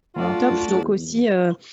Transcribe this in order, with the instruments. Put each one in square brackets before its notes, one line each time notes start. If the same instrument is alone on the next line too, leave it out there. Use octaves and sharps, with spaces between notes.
[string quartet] A3 D4 F#4 [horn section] F4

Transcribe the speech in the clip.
Voilà, Top. Donc aussi, euh,